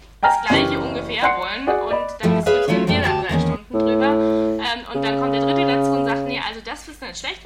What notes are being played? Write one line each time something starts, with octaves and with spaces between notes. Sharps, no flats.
G5 G#5 A#5 F6 A#6
F#1 E3 C#4 G4 F#7
D5 F#5 C6 F#6 C7 C#7
F#4 G#4 D5 F#5
D5 D#5 B5
G2 F3 G3 A3 E4
G#4 B4 C#5 E5 F5
F#3 A3 E4 F4 C#5
F#2 A#2 G3 A3 C4
D2 F#4 G4 A5
E2 D#3 A#3 C#4
A2
C#3